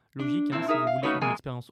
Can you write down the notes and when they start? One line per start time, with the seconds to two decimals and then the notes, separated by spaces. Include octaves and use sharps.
0.19 D4
0.52 A#2 C4 D4 E4
0.68 D#4 G#4 A#4 E5
0.87 F5
1.03 C#3 A3 D#4 F#4 B4 C#5
1.21 F2 G#3 A#3 G#5